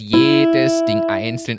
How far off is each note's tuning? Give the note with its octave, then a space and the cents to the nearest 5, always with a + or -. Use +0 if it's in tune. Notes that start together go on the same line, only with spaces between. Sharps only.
E4 +5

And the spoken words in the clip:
jedes Ding einzeln